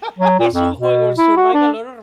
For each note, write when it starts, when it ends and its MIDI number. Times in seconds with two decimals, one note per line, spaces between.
0.18 0.38 54
0.39 0.48 46
0.53 0.69 41
0.78 1.13 47
1.18 1.32 64
1.37 1.50 66
1.54 1.69 62